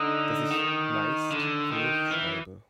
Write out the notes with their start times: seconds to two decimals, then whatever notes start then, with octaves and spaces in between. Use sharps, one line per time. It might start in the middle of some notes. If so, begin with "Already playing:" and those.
Already playing: D3 D#4
0.51 D#3
1.31 D3
1.72 D#3
2.11 E3